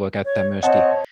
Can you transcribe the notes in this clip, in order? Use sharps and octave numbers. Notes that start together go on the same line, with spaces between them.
C#5
C4 C#5 D#5 F#5 A5